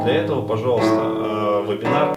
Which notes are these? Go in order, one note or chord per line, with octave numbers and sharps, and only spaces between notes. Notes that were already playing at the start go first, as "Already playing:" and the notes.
Already playing: G#2 E3 G#3 C4
A2 F#3 A3
D3 F#3 B3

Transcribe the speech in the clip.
для этого, пожалуйста, э, вебинар